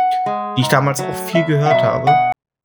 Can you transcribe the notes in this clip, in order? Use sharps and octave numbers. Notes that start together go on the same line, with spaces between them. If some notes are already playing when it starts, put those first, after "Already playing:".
Already playing: F#5
G#3
G#2
F#3 A3
E2 E5
F#5
B2 F#3 E5
B2 F#5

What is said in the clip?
die ich damals auch viel gehört habe.